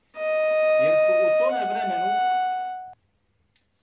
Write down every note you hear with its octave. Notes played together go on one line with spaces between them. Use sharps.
D#5
F#5